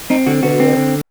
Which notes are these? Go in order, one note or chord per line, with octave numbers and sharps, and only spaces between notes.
C4 D#4
D3 F#4
D3 F#4
C4
D3